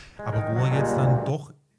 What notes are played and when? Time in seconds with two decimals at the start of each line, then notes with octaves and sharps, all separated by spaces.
0.19 G#3
0.33 D#3 D#4 A#4
0.56 F#3 F#4 A4
0.71 A#2 G3 G#3
0.97 D2
1.17 G2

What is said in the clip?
aber wo er jetzt dann doch